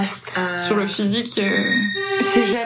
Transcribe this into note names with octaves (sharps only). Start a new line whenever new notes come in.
A#6
G4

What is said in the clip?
sur le physique. Euh... C'est